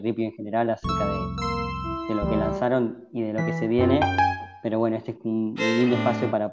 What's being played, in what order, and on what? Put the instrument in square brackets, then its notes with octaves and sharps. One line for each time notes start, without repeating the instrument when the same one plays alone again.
[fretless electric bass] C2 F2 [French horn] A3 [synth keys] C#6 E6
[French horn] A#3 [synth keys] C6 E6
[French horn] E4
[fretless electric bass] C#2 E3 A3 [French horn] G3
[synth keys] E3 B6
F#2 C4 F4
[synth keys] F#2 [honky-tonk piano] G5
[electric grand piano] G#5
[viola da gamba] A4 A#4 C5
A2 C4 D4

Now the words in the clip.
Rippy en general acerca de, de lo que lanzaron y de lo que se viene. Pero bueno, este es un lindo espacio para